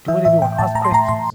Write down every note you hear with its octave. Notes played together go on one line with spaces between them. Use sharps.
E3 E5
A2 E5
A2 G5
A2 A5
A2 A#5
C6
A2 A#5
A2 C6